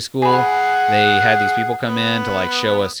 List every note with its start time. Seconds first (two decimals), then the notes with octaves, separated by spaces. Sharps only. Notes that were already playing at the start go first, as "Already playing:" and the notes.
0.22 G#4 F#5 G#5 B5
1.87 B3